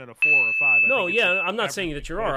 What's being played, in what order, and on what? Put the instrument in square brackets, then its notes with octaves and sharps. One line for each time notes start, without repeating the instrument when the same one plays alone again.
[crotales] E7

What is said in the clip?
it a four or a five. I no, yeah, I'm not saying that you are.